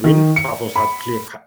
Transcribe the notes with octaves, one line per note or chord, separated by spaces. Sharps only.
D#3
C#7
B5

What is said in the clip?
win. Paphos had clear cut